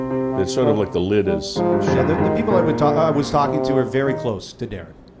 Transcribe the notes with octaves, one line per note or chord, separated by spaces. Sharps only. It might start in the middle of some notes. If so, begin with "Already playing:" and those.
Already playing: C3 C4
C3 C4
C3
D3
G3
G#2 F3 G#3
G2 G3
F2 F3
G2 G3
G#2 D#3 G#3
A#2 A#3
D3
C3
D#3 D#4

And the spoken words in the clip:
it's sort of like the lid is yeah, the, the people I would ta- I was talking to are very close to Darren.